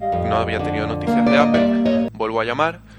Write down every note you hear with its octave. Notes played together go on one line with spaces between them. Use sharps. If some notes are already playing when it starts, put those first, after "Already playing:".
Already playing: G3 D#5 F5
F2
D3
A#3
D5
D#5
G3 D5 E5
C#5 D#5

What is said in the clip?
no había tenido noticias de Apple, vuelvo a llamar,